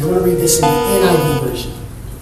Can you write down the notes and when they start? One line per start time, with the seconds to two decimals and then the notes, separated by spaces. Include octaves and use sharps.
0.02 A#4
0.63 B3 F5 A5